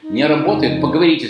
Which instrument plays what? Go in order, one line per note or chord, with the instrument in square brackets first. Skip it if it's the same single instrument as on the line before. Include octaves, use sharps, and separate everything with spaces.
[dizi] D#4
[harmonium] B2 F4 B4
[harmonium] F2 [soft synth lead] C#3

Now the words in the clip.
не работает, поговорите